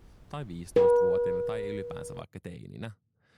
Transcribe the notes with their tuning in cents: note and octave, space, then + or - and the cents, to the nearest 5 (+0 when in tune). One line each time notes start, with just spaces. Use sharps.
B4 -45